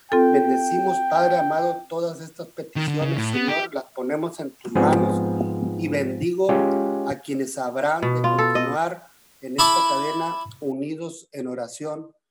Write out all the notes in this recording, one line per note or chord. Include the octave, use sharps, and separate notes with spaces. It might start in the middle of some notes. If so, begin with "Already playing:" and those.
C4 F4 A4 G5
D#3
D3
C#3
A2
B3
G4
G#2 F3 G#3 B3 C4 G#4
G#3 C#4 F4 G4
B2
F4
A4
D#5
E4 E5 A5 B5 D6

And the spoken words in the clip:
Bendecimos, Padre amado, todas estas peticiones, Señor, las ponemos en tus manos y bendigo a quienes habrán de continuar en esta cadena unidos en oración